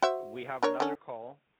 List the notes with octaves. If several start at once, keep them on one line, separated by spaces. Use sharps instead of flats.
F#4 C5 E5
D4 A#4 C#5
D3 C#4